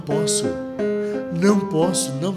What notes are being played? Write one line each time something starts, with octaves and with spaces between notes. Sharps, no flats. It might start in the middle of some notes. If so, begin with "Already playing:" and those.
G#3
C4
G#3
C4
G3
C4